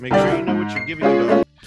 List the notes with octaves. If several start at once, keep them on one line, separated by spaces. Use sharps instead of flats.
C2 D3 G4 D5
E4
G#2
C7
G#3 C#4 F4 G#4
G#3 A3 C#4 F4